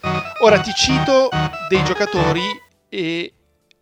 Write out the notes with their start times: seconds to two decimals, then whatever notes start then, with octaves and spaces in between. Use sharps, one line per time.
0.03 F#2 D#3 F#3 D#5
0.14 D#5
0.25 E5
0.36 D#5
0.46 F#2 D#3 F#3 F#5
0.57 F#5
0.68 G5
0.79 G5
0.89 D#2 D#3 F#3
0.96 G5
1.32 D#2 D#3 F#3 F#5
1.53 E5
1.74 D#2 D3 F#3 C5
1.85 A#4
1.95 G#4
2.07 G#4
2.16 D#2 D3 F#3 A4
2.38 B4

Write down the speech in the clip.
Ora ti cito dei giocatori e